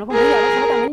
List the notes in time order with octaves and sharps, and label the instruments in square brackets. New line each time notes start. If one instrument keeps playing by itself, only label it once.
[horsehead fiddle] G#4 A#4